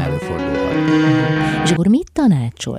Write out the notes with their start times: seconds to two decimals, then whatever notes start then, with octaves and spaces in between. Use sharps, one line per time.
0.06 B4
0.22 F#3
0.39 C#4
0.55 B4
0.71 D#3
0.88 D#3
1.03 D#4
1.20 D#3
1.36 C#2
1.52 B3